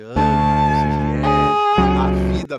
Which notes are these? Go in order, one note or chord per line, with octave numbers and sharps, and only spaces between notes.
D2 A5
G#4
C#2 F#3